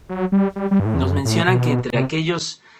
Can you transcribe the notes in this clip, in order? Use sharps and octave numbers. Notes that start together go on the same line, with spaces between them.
F#3
G3
G3
G3
G2
A2
E2
F#2
A2
B2
C3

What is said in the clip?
nos mencionan que entre aquellos